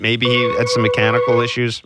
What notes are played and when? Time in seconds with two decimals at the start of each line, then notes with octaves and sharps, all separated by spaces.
0.25 B4 C#6